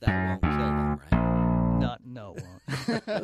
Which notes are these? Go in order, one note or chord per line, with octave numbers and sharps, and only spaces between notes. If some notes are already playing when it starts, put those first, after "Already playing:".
F#2
D2
A#1